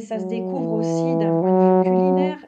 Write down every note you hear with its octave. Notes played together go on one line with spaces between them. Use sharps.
F#3
E3
F#3
F#3